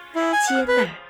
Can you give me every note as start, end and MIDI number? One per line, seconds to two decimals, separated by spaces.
0.15 0.32 64
0.32 0.46 80
0.47 0.61 78
0.68 0.82 71